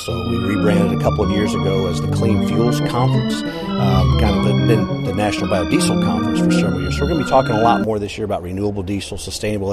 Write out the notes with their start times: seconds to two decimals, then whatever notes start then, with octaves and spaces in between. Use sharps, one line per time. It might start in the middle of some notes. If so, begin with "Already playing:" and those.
Already playing: D#6
0.09 A#2
0.26 A#3
0.41 C#4
0.57 F3
0.68 C#6
0.74 A#3 D6
0.89 D3
1.06 D#2
1.22 F#3 C#6
1.37 A#3
1.54 D3
1.70 A#3
1.86 D3
2.02 G2
2.18 G3 C6
2.30 A#3 C#6
2.42 C6
2.49 D3
2.66 D4
2.81 E3
2.98 C3
3.08 A#5
3.14 A3 B5
3.30 D4
3.46 E3
3.62 G3
3.69 E6
3.78 C3 D#6
3.89 D2 D6
4.00 C#6
4.10 E3 C6
4.26 G3 D6
4.34 C#6
4.42 C3
4.58 D#4
4.74 F#3
4.90 C#3
5.06 B3
5.21 D#4
5.38 F#3
5.44 D#6
5.54 D#4 D6
5.70 F3
5.86 G#2
6.02 A#3
6.18 D#4
6.34 F3
6.49 B3 F6
6.66 C#3
6.82 D2
6.98 F#3
7.14 B3
7.30 C#3
7.46 D#4
7.62 G3